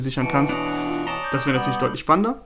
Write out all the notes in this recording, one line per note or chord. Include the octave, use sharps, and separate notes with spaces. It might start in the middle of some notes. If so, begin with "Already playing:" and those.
B2 E3 A5 C#7 D7
C#4 D4 F#4 D#6 F#6 F7
F4
C#4 D5 A5 A#5 D#6 G7
D6 G6
G3 B3 B5 F#7